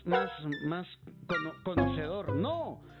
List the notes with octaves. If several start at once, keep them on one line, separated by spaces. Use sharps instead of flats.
A#4 B4 F5 F#5 E6 G#6
A6
D6 F6 A#6
G1 C4 F4 C#5 G#5
G#2 B4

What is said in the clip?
más, más conocedor. No,